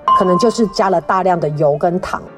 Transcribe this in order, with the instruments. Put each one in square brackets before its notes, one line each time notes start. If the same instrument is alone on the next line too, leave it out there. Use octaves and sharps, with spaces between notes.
[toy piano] C6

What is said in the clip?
可能就是加了大量的油跟糖。